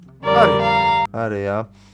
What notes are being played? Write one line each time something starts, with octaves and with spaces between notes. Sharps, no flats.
F2 D3 G3 A#4 D5
F5 A#5